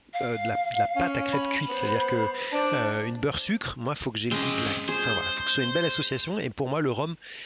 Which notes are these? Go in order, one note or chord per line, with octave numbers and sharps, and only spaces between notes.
F5
C#4
B5
B3 C5
D4 C5
G#3 C4 C#4 D#5
G#4 C5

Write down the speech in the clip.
Euh, de, la, de, la, pâte à crêpe cuite, c'est-à-dire que une beurre sucre, moi, faut que j'ai le goût de la, enfin voilà, faut que ce soit une belle association. Et pour moi, le rhum,